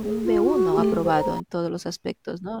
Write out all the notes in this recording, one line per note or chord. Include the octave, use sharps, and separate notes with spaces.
G#4
F4
F#4
G4
C5
A#5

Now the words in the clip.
un B1 mm. aprobado en todos los aspectos, ¿no?